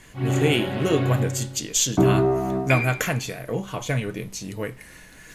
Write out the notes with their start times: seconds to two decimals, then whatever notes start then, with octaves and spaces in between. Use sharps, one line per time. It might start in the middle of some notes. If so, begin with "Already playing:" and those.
0.12 G2 C3 C#4 F#4
1.97 C2
2.70 D7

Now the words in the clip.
你可以乐观的去解释它，让他看起来哦，好像有点机会。